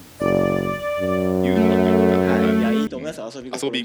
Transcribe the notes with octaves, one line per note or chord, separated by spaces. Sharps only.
F#1 D5
F#2
A3